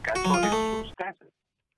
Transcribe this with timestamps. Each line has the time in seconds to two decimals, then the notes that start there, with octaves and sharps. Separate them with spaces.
0.16 F#4
0.25 F#3
0.34 F4
0.43 G#3
0.52 A3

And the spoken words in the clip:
caso en sus casas.